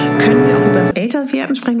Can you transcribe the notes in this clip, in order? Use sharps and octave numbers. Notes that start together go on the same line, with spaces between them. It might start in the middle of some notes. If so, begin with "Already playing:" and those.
Already playing: B2 D3 F#3 A3 D4 A4
C#3